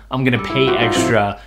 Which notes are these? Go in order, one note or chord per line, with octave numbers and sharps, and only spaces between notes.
G3 A4
E4
F#4 G4 C5
D#4 F4 A4
A2 C3 F3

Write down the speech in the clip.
I'm to pay extra.